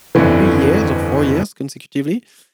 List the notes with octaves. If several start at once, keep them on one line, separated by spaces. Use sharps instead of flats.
G1 F2 D3 E3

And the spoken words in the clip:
three years or four years consecutively.